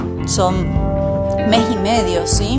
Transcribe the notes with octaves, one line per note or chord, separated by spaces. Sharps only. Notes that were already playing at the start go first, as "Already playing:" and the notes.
C2 A#2 D3 D#3
D#3 G3
A2
D#4
F3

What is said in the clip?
son mes y medio, ¿sí?